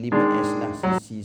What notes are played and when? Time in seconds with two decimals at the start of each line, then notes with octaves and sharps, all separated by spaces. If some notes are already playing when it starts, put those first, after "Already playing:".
0.12 D#3 G#3 D4
0.83 F#3